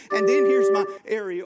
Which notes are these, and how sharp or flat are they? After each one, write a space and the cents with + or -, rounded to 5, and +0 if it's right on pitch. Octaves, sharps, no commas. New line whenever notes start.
G4 +0 D5 +0